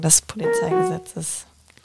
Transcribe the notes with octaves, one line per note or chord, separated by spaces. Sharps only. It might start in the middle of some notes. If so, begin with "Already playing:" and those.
A#4
F#4